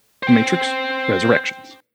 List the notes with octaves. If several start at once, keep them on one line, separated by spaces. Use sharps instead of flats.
C5 G5